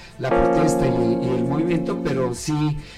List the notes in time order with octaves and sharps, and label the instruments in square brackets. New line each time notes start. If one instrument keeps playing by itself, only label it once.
[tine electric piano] F3 A#3 C#4